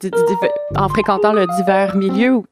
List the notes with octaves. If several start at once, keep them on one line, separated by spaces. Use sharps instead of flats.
A#4
A#5
D5
G1
C6
A5
G#4
D#6
F5
D5
E6
C4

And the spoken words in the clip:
en fréquentant le divers milieux.